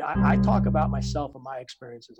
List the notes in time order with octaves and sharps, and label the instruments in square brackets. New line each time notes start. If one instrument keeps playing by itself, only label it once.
[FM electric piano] B1 B2 G3